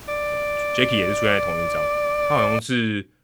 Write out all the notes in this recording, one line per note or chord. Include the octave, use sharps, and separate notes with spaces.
D5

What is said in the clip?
哦，Jackie 也是出现在同一张，他好像是